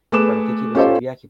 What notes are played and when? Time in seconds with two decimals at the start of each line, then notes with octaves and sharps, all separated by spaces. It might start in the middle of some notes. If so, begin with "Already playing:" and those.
0.12 A3 G#4 B4 D6 E7
0.75 C#4 F4 G4 A4 C5